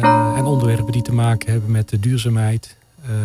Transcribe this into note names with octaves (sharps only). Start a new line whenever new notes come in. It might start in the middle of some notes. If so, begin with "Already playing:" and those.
A3 D4 C#5 A#5 B5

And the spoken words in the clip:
En onderwerpen die te maken hebben met de duurzaamheid.